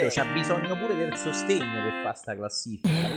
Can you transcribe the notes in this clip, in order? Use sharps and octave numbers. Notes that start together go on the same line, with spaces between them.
D#3 A#3 D4 G4 A#4
A#3 F4 C5
G3 D4 F4
C4 F4 C5